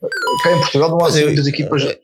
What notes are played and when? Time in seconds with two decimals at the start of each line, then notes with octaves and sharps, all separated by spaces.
0.12 G6
0.17 F#6
0.22 F6
0.27 B5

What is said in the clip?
cá em Portugal não há assim muitas equipas.